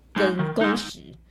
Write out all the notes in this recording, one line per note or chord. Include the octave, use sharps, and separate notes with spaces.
G#3 D#4
D#3
G#3 D#4